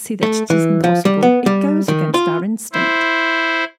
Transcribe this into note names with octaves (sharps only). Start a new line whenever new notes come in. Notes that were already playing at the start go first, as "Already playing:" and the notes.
A3
E3
F3
G3
B3
G3
D#3
F4
E4 C5